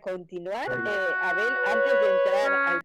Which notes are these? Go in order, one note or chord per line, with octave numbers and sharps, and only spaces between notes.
F#4
B4 C#5
C#4